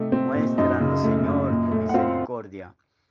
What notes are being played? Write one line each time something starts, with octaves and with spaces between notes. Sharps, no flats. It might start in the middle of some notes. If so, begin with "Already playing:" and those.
Already playing: C3 A3 D#4 D#5
C4
A#2
F#2 D#4 D#5
C#3
A3
F#2
A#2
A3
F#5
C4 F4 F5